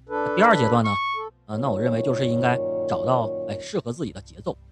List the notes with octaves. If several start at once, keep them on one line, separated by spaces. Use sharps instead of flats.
D4 A4 B4
B5
C#6
A4
F#2 A#2 D#3 C#5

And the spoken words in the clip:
那第二阶段呢？呃，那我认为就是应该找到哎适合自己的节奏。